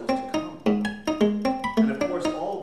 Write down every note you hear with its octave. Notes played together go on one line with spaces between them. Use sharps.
C4
D#4
G#2
G#5
D#4
G#3
C4
B5
A3
D4
D#4